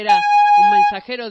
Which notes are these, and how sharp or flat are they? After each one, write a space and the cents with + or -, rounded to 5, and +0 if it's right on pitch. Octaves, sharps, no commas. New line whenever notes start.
G#5 -10